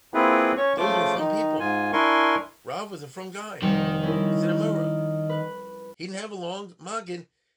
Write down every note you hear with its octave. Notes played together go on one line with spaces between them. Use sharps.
A#3 C4 E4 F4 G#4 B4
C#4 C#5 C#6
C#3 F3 A3 F4 D6
D#3 D#4
G#2 F4 G#5
D4 E4 A#4 G#5 C6 C#6
F1 D#3 G3 C#7
C#4 E4 A#4
B4